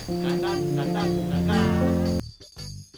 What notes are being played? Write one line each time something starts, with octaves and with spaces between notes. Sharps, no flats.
F3
F3
F3
D3
D3
F3
F3
F3
F2
A3
F2
C4